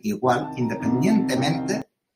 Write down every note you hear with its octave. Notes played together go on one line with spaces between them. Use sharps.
C2 C3 D#3 G5
A5
A#5
C2 C3 D#3 A#5
A5
C2 C3 D#3 G5
F5